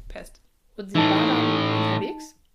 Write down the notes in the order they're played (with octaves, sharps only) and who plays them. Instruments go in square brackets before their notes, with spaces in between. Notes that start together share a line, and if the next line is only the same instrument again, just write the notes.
[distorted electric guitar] A2 E3 [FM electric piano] D#4 A5